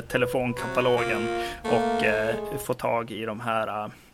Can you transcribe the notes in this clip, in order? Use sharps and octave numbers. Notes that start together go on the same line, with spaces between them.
B4
C3 F#3
A#3 F4
A3 A#3
G#3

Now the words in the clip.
telefonkatalogen och eh, får tag i de här